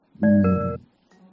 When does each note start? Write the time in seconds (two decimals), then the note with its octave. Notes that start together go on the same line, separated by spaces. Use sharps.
0.23 D5
0.44 A#4